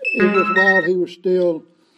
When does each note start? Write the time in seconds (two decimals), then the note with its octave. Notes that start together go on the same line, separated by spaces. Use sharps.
0.05 E7
0.20 G#3
0.34 E6
0.56 A#6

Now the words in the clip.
It was while he was still